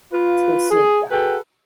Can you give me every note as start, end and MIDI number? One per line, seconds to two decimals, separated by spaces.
0.12 0.68 65
0.12 0.68 71
0.70 1.01 68
1.11 1.37 66
1.11 1.37 68
1.11 1.37 69
1.11 1.37 71
1.11 1.37 78
1.11 1.37 79